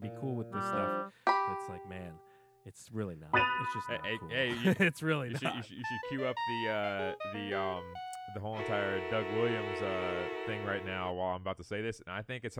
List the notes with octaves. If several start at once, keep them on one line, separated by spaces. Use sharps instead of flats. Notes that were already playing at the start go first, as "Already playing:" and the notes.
A#2
G3
F3 D4
G4 B5
B5 D#6 F#6 A6 D#7 F7
A5
B4
D5
A#5
F5
G#4
D#5
A#3
G4
B4
F#5
E4 F#4 A4 A#4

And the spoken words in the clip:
be cool with this stuff, but it's like, man, it's really not. Hey, it's just not hey, cool. hey, you- it's really you not. should, you should you should queue up the uh the um the whole entire Doug Williams uh thing right now while I'm about to say this, and I think it's